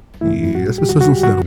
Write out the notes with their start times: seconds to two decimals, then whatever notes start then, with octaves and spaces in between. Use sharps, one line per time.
0.21 G2 E3 A3 E4
0.55 A2 G3 F#4
0.78 G4
0.89 E2 D3 G3 F#4
1.01 F#4
1.12 G4
1.23 D3 F#3 F#4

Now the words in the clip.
E as pessoas não se deram